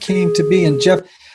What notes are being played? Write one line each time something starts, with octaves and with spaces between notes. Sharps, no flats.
G#4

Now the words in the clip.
came to be. And Jeff,